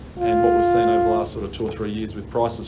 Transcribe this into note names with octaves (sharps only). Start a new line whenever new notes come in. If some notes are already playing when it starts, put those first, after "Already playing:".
F4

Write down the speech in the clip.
and what we've seen over the last sort of two or three years with prices